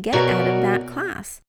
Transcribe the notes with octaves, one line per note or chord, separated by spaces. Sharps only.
B2 C#4 F#4 A#4 C#5 D5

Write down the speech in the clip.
get out of that class.